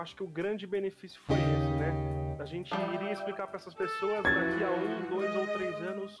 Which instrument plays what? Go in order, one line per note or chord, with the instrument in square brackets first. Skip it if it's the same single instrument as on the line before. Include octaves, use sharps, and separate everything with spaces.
[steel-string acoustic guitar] D#2 C#3 D#4 G4 D#5
[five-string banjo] F3 G3 [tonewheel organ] D5 E5 G5
[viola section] A4
[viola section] E3 F3 F#4 [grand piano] G#6 A6
[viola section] G#3 D#5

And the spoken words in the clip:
acho que o grande benefício foi esse, né? a gente iria explicar para essas pessoas daqui a um, dois ou três anos